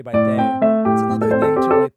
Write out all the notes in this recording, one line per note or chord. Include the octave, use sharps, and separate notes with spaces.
A2 D5
C4 G5
A3 E5
A2 G4
A2
A4
C4 C5
A4
C4 G4
A4